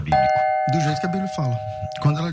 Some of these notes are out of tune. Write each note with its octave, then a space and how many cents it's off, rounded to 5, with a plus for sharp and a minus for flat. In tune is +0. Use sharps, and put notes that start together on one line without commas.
D#5 +0 F#5 +40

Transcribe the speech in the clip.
bíblico? Do jeito que a Bíblia fala. Quando ela